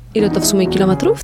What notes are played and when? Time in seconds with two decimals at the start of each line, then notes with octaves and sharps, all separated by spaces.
0.19 E2 D#4
0.31 D#4
0.42 G#3 E4
0.65 E2 F#4
0.89 C#3 G#4